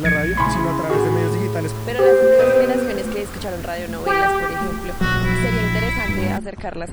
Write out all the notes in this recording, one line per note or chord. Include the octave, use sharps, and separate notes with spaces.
A#1 G#6 C#7
C#3 E4 C#5 B5 C6
A2 F#4 G#4
G4 C5
B3 C4 D#5
G4
A#1 F#3 F#4
E4
G2